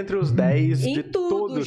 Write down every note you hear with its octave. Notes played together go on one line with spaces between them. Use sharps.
D3
A#2
F#3
F3
C3